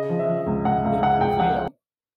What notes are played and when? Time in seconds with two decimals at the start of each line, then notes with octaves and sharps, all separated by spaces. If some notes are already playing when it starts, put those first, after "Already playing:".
Already playing: C#3 D#5
0.10 F3
0.19 E5
0.28 F3
0.46 C#2
0.65 C#2 F#5
0.84 C#2 F5
1.02 C#3 F#5
1.21 C#2 G5
1.40 F3 F#5